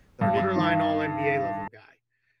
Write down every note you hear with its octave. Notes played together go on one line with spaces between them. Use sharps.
G2
D#3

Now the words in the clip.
30. borderline all NBA level guy.